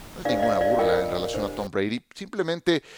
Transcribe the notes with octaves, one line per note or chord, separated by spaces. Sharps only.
D4 G4 C5 D5 F5
D#5
D5 F5
D5 F5
F4 A#4 D#5 G5
D4 G4 C5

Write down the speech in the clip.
No es ninguna burla en relación a Tom Brady, simplemente